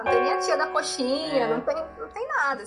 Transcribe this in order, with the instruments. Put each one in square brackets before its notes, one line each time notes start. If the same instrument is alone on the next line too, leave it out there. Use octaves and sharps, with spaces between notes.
[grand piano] F#4 C5 C#5 G5